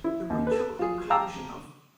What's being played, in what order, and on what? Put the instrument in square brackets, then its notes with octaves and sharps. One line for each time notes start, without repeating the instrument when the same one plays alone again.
[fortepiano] E4
D#2
A4 B4
F4 G#4
F5 G5 A5 A#5 D6 E6